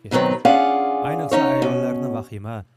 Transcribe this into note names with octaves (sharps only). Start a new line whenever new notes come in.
B2 D#3 F#3 C4 B4
C#4 D4 F4 G#4 F5 F#5
C#4 D#4 C#5
B2 C#4